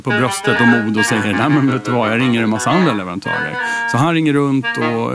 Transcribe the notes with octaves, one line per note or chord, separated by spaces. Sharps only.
G#3
G3
G#3
A#3
G#3
A#3
A#2
B2
A#2
A#2
G#2
G#2
G2
G2
E2
B2
D#3
C#3
A#3
B3
B3
A#3
A#3
D#3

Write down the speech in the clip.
på bröstet och mod och säger nej men vet du vad, jag ringer en massa andra leverantörer. Så han ringer runt och